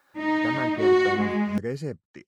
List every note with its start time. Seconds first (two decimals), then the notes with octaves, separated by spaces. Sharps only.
0.17 D#4
0.81 F#4
1.20 G#3